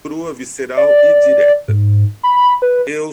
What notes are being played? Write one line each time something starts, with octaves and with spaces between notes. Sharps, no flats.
D5
G#2
B5
B4